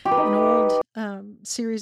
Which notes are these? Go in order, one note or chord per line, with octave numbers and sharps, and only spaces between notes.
G4
B4
D#4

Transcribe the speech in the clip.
an old um, series.